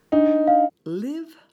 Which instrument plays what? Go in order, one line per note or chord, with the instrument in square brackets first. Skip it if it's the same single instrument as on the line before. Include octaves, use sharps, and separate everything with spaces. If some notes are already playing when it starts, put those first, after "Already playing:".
[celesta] D4 [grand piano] D#4
[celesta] F5